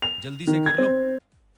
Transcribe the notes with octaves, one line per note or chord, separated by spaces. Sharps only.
F7
D#3
G#6
C4